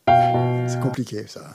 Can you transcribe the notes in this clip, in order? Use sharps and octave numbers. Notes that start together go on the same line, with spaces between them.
B2 F5 G5
B2